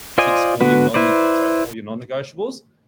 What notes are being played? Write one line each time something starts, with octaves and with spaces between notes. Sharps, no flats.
F4 C5 D5 D#5 G#5
D3 B3 F#4 B4
E4 B4 C5 D5